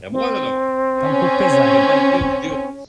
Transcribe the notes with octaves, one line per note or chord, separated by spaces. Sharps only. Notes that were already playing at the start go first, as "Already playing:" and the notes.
C4
C#4